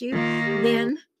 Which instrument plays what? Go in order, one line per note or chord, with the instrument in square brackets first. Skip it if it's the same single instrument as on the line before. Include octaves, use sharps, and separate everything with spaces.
[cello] D#3 A#3 [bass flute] F4
[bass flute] G4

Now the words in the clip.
you. Then